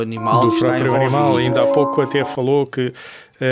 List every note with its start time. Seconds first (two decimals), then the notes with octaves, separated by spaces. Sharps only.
0.17 F4
0.33 E4
0.88 A#4
1.05 E4
1.45 C#3
1.71 C6
1.98 G#4
2.20 D3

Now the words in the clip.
animal do próprio animal. Ainda há pouco até falou que uh,